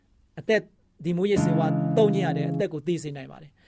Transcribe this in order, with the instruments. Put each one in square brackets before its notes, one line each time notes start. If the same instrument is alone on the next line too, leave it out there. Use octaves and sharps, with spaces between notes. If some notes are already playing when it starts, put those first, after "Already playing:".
[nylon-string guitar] C#3 E3 G#3 D4